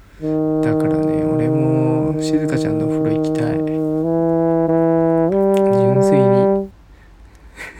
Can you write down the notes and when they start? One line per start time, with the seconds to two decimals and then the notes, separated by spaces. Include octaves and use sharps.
0.22 D#3
2.14 D#3
4.05 E3
4.68 E3
5.31 G3
5.95 G3